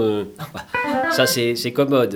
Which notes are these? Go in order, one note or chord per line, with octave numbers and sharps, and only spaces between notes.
B4
D4
C4
E4
C5